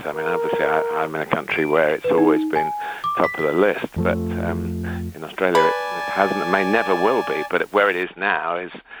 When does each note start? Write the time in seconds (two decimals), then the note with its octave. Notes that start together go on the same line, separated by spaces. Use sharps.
0.15 A#4
1.51 D7
2.04 B4
2.18 D#4
2.56 G#5
3.04 D6
3.24 B6
3.39 B6
3.96 F2 F3 A3
5.55 B4 D5 G#5 A5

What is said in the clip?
I mean, obviously, I, am in a country where it's always been top of the list, but um, in Australia, it, it hasn't, and may never will be. But where it is now is